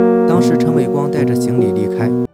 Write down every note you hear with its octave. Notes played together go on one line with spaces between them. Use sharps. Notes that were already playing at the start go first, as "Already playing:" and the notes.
Already playing: F#3 A#3
B2
F#3
B2
F#3
B2